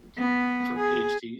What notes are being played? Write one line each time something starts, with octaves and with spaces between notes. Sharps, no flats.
B3
G#4